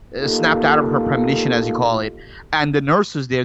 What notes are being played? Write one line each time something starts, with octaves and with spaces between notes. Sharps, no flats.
A#3 D#4 F4 G4 A4